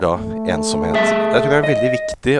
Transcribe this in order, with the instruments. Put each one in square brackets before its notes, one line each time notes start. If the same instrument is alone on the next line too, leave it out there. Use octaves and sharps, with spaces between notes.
[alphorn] A3
[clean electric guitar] G#4 A4 E5
D#5